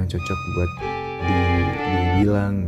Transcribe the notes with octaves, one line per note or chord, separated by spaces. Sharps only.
D#6
G4 A4 G#5
C4 G#4 A#4 D5 G5 G#5
D4 A4 F#5